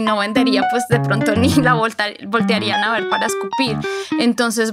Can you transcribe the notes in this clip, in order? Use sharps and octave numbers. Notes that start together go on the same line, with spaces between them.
C6
C4
F#5
C#3
D4
F#2
D#3
G3
A2
G#5
A4
F#4
A5
G4
A#5
D2
G4
D#4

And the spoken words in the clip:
no vendería, pues de pronto ni la volta, voltearían a ver para escupir. Entonces,